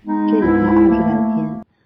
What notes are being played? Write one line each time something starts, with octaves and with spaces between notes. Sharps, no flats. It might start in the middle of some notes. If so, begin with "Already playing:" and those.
G#3 B3 D#4
C#2 G#2 E4
A3 A#3